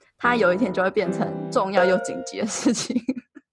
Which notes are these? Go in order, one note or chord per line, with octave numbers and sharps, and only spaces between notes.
F1
E3 G3 C4
A#4 C5 F5 A#5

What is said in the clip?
它有一天就会变成重要又紧急的事情。